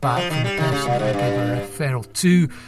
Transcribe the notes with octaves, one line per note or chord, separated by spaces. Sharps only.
C#3
F3
D#3
G3
D#3
C#3
A#2
G#2
G2